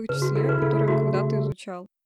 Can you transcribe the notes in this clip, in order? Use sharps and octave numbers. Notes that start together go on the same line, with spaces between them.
C#3 B4
F#4
E4 A4
B4
C#3 A4
A3 F#4
C#3 F#4